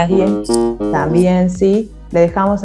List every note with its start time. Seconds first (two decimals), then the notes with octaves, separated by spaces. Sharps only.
0.11 A#2
0.18 G#2
0.49 A#2
0.80 G#2
0.94 F#2
1.09 A#2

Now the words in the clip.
también, también sí, le dejamos